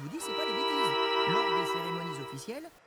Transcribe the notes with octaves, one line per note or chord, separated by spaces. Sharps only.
E4 G4 A#4 B5 E6